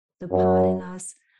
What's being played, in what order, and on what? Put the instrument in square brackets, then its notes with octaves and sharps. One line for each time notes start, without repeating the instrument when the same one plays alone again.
[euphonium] F#2